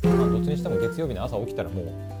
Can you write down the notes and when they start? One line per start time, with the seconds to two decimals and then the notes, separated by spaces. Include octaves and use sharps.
0.03 F3 G#4
0.12 G4
0.20 G#4
0.65 A#4